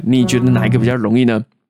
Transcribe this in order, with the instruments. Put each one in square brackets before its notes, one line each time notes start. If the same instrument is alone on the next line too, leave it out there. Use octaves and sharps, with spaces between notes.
[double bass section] F#1 E2 B2 F#3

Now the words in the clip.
你觉得哪一个比较容易呢？